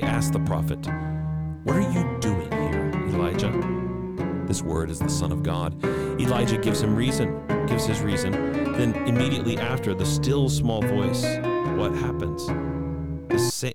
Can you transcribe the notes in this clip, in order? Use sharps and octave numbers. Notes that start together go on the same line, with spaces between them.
D#2 D#3 C#4
D#2 D#3
E2 B2 C4
A#3
A#3
D#2 D3 A3
G3
F#3
F3
C#2 B2 G3
F#3
F3
F#3
F2 C#3 E3
F2 D3
D2 C3 E3 G3
G3
G#3
G3
D2 C#3 E3 G#3
A3
D2 C3 D#3 G#3
A3
A#3
B3
E2 C#3 E3 C#4
D4
C#4
D4
C#4
G2 E3 B3
A#3
D2 D3
C2 B2 B3
C4
D#4
F4
D#2 C#3 E3
D#2 C#3 E3
B2 F4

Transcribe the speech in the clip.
asked the prophet, What are you doing here, Elijah? This word is the Son of God. Elijah gives him reason, gives his reason. Then immediately after, the still small voice, what happens? The sa-